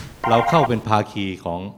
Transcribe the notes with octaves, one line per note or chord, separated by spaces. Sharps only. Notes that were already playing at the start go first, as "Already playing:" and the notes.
F5 G5 A#5 C6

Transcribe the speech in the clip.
เราเข้าเป็นภาคีของ